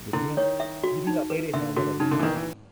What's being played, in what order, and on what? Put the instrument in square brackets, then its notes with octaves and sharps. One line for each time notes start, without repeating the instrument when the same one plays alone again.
[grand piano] D3 [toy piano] E4
[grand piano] D#3 [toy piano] C#5
[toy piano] E5
F#4
D#4
B4
[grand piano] D3 [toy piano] E5
[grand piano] D3 [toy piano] F#4
[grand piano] C#3 [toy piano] D#4
[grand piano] D3
E3
[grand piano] D#3 [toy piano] B4
[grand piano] E3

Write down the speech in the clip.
Jadinya jadi nggak pede sama badannya. kan. Oh.